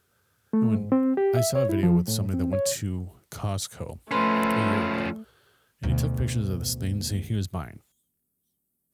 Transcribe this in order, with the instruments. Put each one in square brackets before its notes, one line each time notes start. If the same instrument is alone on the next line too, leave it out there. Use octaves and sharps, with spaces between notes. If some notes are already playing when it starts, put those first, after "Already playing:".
[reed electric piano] A3
G#2
C4
G4
E5
C#5
E4
F3
A2
C4
C#5
[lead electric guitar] F3 C#4 [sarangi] A3 [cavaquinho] B4 C5
[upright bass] D2 B2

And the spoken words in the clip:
And when I saw a video with somebody that went to Costco a year ago, and he took pictures of the things he was buying.